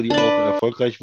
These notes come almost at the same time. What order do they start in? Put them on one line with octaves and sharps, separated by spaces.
D4 D5 B4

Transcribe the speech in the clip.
die auch erfolgreich